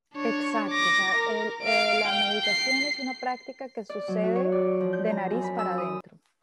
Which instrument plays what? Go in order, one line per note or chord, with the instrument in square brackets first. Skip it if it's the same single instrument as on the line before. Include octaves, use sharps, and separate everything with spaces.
[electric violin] D4 C#5
D6 A#6
A#4
F5 D7
G5
C7
[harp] D5
F#3
F#4
C#5
D5
F3
G6
A#5
F#2
B5
E6
D#6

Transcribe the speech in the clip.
Exacto, o sea, eh, la meditación es una práctica que sucede de nariz para adentro.